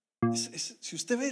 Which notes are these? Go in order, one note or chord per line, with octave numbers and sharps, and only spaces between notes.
A#2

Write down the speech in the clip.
si usted